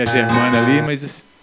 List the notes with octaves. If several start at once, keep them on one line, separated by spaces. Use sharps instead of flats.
A#2
G#3 D#4 F#4
A#2